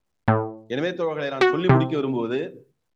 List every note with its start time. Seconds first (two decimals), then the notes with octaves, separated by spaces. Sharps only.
0.28 A2
1.41 F#4
1.69 C3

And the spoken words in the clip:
எனவே தோழர்களை நான் சொல்லி முடிக்க விரும்புவது